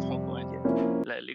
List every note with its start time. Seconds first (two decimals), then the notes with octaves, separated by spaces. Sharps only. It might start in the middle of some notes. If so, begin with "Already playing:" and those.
Already playing: F2 C3 G3
0.64 F3 A#3 C#4 E4